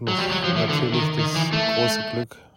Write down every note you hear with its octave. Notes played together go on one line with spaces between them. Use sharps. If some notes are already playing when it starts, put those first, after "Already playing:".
F#3
G3
F#3
F3
E3
D3
D#3
D#3
E3
A3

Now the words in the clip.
noch natürlich das große Glück,